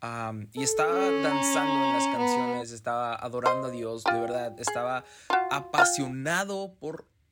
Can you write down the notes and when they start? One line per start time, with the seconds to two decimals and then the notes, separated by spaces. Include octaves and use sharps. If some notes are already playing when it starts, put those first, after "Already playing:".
0.57 A4
0.91 C#4
1.31 A#5
2.18 B3
3.46 C5 D#5
4.06 F4 G4
4.67 G#4
5.30 F4 F#4
5.78 F4 F5 G5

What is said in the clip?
y estaba danzando en las canciones, estaba adorando a Dios, de verdad, estaba apasionado por